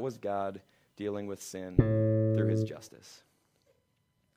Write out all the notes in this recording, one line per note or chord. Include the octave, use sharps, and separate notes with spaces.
A2